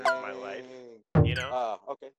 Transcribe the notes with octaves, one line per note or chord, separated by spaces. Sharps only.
E5 B5 F6
E2 G2 A#2 D3 D#3
F#6 B6